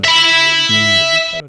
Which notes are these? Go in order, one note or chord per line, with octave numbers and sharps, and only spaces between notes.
E5 B5